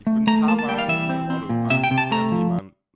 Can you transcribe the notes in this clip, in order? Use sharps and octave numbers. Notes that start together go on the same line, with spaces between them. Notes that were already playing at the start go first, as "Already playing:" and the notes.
A3
A3 A#5
A#3 A5
A5
G3 G5
F5
E3 E5
C4
C4
A#2
C3 E5
G5
C3
A5
A3 A#5
F3